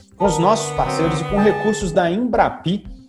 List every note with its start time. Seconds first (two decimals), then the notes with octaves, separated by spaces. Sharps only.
0.20 D3 B3 A#4 A5
0.86 F#3 C4
1.37 G#4 G5 A5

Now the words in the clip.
com os nossos parceiros e com recursos da Embrapi